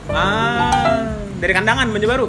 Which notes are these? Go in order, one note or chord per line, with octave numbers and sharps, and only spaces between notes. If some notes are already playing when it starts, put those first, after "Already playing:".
G1 D5
D3
G3
D2 A5
E1 G5
C3 E5